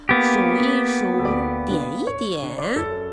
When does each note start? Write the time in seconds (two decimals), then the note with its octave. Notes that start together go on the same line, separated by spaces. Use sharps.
0.09 A#3 B3 G4